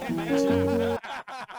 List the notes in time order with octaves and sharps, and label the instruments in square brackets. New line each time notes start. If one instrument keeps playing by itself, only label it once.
[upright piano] E3
[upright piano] C#4 [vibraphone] A#4 C#5
[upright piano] F#2
A#3